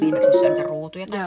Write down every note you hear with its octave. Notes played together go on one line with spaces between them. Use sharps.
D#4
C5
C#5
F4
D#5